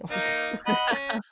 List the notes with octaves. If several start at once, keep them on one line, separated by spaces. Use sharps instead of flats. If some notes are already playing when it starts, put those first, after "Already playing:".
A#3 D#4
D#5 F#5 B5
C#4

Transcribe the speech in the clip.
en fait.